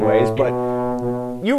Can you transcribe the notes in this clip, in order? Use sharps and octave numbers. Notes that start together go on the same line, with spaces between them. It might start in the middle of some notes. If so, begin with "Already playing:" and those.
Already playing: A2
B2
B2